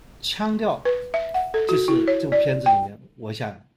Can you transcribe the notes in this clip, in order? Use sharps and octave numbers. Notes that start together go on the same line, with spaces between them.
B4
E5
F#5
A4
F#4
E4
C#5
D5
G5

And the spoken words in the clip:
腔调就是这部片子里面我想